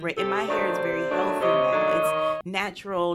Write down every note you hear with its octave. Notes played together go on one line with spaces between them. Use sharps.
C3 G4 A4
D#3 F#3 A3 D4 C5 D5
C3
D#3 F#3 A3 D4
C3 C#5 D#5
D#3 F#3 A3 D4
D#3